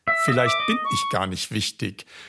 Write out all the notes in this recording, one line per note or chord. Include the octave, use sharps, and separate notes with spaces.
E5 E6
D#5
E5
D6
D#5
C#6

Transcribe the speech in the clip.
Vielleicht bin ich gar nicht wichtig.